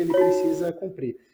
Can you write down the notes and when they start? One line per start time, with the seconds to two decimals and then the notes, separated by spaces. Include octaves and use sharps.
0.10 F4
0.14 C#5
0.17 F#4
0.21 D#4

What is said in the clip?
ele precisa cumprir.